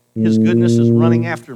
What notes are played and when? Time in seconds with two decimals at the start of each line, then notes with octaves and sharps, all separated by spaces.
0.16 A2
0.49 A#2